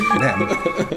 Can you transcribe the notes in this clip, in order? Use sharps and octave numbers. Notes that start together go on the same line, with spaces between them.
D6
G#5
E6
C#6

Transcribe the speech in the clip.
Nem.